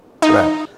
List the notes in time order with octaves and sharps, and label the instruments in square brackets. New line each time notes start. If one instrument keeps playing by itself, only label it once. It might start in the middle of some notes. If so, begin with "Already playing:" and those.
[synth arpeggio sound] D#4